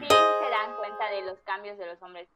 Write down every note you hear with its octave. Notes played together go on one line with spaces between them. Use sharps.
G#4 C5 D#5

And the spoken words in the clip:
sí se dan cuenta de los cambios de los hombres.